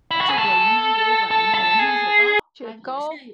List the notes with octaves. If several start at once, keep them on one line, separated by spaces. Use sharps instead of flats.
E4
F#4
G#4
A4
A4
A4
G#4